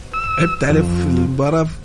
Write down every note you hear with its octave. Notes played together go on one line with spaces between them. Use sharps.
E6
F2